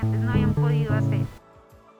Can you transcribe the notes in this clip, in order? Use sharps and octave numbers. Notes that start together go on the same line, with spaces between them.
A2
D1 G#2 D3 G#3
D3
A2 C#3